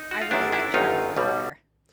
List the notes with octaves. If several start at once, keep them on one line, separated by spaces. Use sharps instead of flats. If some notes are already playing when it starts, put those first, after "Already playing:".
Already playing: D#4
F#4
F4
G1 F#2 D#3 D4 E4
D4 E4
G1 F#2 D#3 D#4 F4
B1 B2 G3